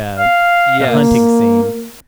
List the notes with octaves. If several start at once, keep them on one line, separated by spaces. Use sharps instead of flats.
F5
A#3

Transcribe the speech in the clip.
of, the hunting scene